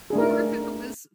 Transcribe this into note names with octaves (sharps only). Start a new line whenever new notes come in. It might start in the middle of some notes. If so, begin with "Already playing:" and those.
A3 D4 D#4 G#4 A#4